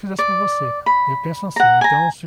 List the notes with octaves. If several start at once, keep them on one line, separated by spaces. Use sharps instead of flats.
D5
B5
F#5 A#5
G#5 A#5